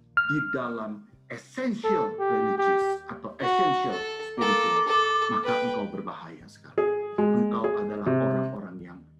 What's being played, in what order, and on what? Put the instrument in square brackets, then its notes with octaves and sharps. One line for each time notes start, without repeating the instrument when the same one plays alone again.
[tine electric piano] F6
[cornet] A4
G4
G4
[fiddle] F#4
A4
[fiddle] A#3 A4 [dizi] D6
[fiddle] A4
B4 G5
[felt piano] G#4
G#3
G#4
C3